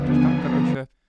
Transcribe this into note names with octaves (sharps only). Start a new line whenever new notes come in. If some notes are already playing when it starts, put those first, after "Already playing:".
Already playing: D#2 D3 F3 B3 D4
G#5
A#5